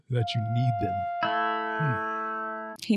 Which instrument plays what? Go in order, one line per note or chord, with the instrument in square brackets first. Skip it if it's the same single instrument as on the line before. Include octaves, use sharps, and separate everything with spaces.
[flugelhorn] F5
[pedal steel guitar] A3 E4